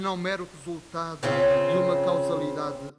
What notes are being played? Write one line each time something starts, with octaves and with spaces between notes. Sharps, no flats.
C#3 C4 F4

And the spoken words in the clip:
não mero resultado de uma causalidade